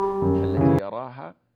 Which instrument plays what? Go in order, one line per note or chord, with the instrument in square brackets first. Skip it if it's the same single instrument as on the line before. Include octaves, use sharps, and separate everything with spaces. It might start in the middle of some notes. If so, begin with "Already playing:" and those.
Already playing: [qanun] G3
[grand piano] F#2
C#3 E3